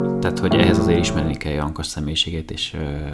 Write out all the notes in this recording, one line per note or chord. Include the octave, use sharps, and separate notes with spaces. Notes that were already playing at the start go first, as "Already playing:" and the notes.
Already playing: C#3 F#3 A#3
A2 E3 G3